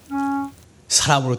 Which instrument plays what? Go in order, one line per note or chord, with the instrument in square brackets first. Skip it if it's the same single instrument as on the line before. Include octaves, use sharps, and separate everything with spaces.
[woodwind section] C#4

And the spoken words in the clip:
사람으로